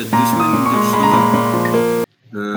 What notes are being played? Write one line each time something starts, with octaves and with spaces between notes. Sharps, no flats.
A#2 A#5
A#2
D#6
A#2
C#6
G#3
G#3 B5
A#5
A#2 B5
A#2
F3
A#3